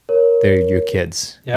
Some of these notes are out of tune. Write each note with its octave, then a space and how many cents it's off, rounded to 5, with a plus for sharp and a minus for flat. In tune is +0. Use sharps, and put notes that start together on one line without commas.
A#4 +10 C#5 +0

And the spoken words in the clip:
they're your kids, Yeah.